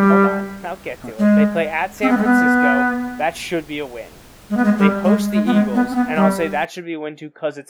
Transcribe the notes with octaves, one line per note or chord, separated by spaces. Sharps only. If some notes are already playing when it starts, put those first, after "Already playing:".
Already playing: G3
G#3
C4
B3
G#3
B3
G#3
B3
G#3
G3
G#3
G#3
B3
G#3
B3
C4
B3
G3